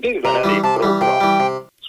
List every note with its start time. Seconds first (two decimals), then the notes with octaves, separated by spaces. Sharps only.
0.25 C3 A#5
0.43 E3 G3
0.63 C3 A5
0.82 E3 G3
1.01 C3 G5
1.21 E3 G3
1.40 C3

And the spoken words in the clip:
bőven elég program. És